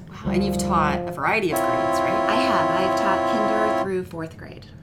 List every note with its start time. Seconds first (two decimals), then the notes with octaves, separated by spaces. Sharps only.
0.25 D2 F3 G3
1.52 C4 E4 F4 C#5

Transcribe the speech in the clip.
Wow. And you've taught a variety of grades, right? I have. I have taught kinder through fourth grade.